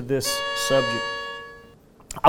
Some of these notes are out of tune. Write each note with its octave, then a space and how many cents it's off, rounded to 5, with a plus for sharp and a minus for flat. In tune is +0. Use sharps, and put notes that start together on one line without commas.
A#4 -5 C#5 +25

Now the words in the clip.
this subject. I